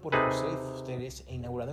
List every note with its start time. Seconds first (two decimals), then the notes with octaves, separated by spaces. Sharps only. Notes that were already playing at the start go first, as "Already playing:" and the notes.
0.12 C3 D#4 G#4 A4 B4